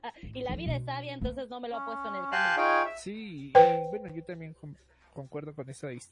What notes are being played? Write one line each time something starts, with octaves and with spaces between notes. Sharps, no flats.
A1
D3 F3
B2 D4
A#3
C#4
G4 F5 G#5 A5 C6 F#6
D#4 F4 G#4 C#5 F5 G5
E5
B4 C5 G5